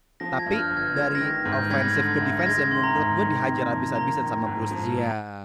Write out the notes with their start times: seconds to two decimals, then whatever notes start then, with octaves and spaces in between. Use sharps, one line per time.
0.20 F3 A#6
0.39 G#6
0.46 G2
0.54 F6
0.58 G6
0.71 G1
0.77 G#6
0.96 G#3 G#6
1.15 A#6
1.21 D#3
1.45 G#2
1.53 G6
1.70 G3 G#6
1.81 A#6
1.91 D3 G#6
2.20 D2
2.39 A#6
2.46 G#3 G#6
2.71 D#3 C6
2.84 A#5
2.95 G#2
3.21 D#3
3.46 C3
3.71 F2
3.95 A#3 A#5
4.21 D#3
4.46 G#2
4.71 F3
4.96 A#2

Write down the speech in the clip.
tapi dari offensive ke defense yang menurut gue dihajar habis-habisan sama Bulls di sini Iya.